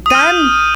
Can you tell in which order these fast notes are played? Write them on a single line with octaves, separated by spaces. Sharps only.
D#6 D#7 F6 G6